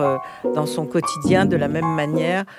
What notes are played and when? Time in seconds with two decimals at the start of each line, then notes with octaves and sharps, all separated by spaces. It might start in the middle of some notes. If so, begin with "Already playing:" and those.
0.01 E5 F#5 G5 C6 C#6
0.44 B3 F#4 A#4 B4
1.02 C#6 D6
1.24 C#2 G2 D3 F#3 A#3
1.82 G#5 C6 C#6
2.13 B3 E4 A#4 C5